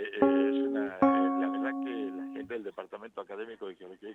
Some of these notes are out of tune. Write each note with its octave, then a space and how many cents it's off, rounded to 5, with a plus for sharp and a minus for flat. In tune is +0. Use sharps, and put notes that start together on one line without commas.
C#4 -5 G#4 -45
C#4 -25 F#5 -40 C#6 +0